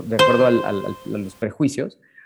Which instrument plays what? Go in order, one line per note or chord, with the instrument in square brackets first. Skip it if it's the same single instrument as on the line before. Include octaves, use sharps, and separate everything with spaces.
[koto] C5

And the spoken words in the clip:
de acuerdo a los prejuicios,